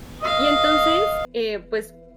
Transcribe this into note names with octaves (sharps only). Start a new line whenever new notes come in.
D#5 F5